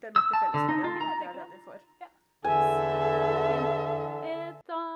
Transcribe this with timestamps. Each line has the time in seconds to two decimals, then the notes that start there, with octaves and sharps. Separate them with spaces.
0.16 E6
0.33 A5
0.54 D3
0.69 D#4
0.84 F4
1.01 A#5
2.44 E2 D3 A4 E5 G#5